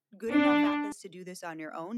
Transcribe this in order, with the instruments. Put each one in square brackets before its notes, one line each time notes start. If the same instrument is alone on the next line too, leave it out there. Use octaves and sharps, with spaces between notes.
[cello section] D4